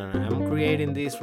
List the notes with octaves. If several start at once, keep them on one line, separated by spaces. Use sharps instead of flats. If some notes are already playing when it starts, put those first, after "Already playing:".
G2 C4
D4
D3
C4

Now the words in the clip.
I'm creating this